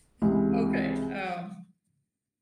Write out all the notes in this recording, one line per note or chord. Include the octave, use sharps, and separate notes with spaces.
C#2 C3 E3 G#3